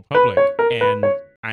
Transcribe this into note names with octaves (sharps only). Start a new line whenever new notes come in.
B4
C#5
A#4
B4
C#5